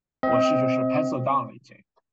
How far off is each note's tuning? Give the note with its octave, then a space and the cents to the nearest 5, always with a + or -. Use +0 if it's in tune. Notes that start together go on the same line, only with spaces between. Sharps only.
C4 +0 D#5 +35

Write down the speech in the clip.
我是就是 pencil down 了已经。